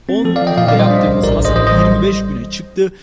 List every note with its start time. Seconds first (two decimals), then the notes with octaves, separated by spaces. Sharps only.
0.09 C4
0.25 F3 A4
0.36 D5 F5
0.41 F3
0.47 D#5 G5
0.57 A#2 D5 F5
0.68 D5 F5
0.74 G3
0.79 C5 D#5
0.90 D4
1.07 C2
1.23 A1 A#4 D5
1.39 A1
1.45 C5 D#5
1.56 A1 C5 D#5
1.67 C5 D#5
1.72 G3